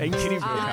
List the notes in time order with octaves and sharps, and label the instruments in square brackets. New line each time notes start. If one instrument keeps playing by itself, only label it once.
[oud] G3 [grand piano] C5